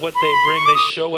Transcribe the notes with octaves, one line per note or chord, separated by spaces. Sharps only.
B5
C6
B5
C6
C#6
D6
D#6